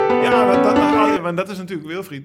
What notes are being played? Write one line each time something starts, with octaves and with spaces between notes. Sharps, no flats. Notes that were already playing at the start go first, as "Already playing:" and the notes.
Already playing: G4 A4 B4
B3
B3
C#4
D4
A4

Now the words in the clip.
Van- Ja, dat, oh, ja, maar dat is natuurlijk Wilfried.